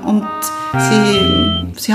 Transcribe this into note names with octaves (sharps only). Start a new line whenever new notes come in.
D#4
C3 A#3 G5
F2 E5 G7